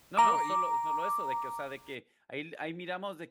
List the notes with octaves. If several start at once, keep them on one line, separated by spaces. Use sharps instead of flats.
A#5 D6